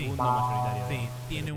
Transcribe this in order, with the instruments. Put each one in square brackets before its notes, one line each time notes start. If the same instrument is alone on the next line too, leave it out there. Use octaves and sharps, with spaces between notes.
[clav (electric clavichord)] B2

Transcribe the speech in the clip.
segundo mayoritario. Sí, digamos, tiene sí.